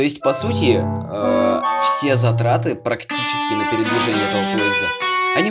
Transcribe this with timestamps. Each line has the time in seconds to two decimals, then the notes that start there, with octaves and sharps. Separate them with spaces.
0.22 C5 E5 E6
0.40 G2 C3 E3 A3
1.21 B3 E4 C#5
1.62 C#5 D#5 G5 A5 C#6
2.06 A#2
3.11 D4
3.86 B3 D#4
4.13 G3
4.59 B4
5.02 F#4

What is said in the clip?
есть, по сути, э, все затраты практически на передвижение этого поезда, они